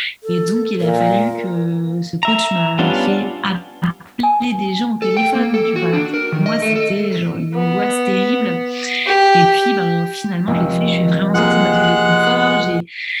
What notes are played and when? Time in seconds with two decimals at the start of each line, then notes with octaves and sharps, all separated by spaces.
0.23 A4
0.80 A#2 A#4
2.23 E5 A#5
2.79 G3 B3 C#4 D4 F4
4.23 G#5
5.02 A4
5.17 G5
5.35 A#3
5.54 A4
5.76 F#4
5.93 D4
6.14 A#4
6.32 D#3
6.46 D#5
6.62 A3
6.75 A4
7.54 B3
9.06 G4
10.48 F1 G#3
11.34 G#3 A#3 C4 F4 F#5 F#6